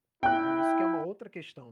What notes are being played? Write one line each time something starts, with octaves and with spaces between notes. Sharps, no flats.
E4 G5 F#6